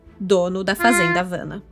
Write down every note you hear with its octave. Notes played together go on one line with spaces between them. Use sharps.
F4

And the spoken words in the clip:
dono da Fazenda Havana.